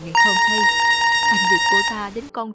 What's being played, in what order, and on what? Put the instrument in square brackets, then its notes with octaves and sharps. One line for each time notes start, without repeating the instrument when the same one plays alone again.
[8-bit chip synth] A#5 A#6